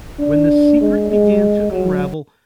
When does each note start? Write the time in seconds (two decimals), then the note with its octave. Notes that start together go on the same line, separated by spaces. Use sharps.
0.19 D4
0.81 G#3
1.11 G#3
1.72 F#3